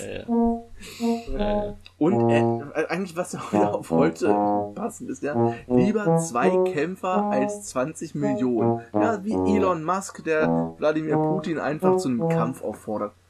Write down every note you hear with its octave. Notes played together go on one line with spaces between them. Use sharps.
A#3
A#3
G#3
A#2
G#2
E2
G#2
A#2
B2
E3
F#3
G#3
G#3
A#2
G#2
F#2
E2
D#3
F#3
E3